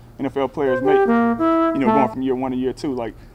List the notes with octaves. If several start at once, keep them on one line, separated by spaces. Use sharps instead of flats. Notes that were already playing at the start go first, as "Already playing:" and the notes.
C5
G4
A#3
E4
A3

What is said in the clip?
NFL players make. You know, going from year one to year two, like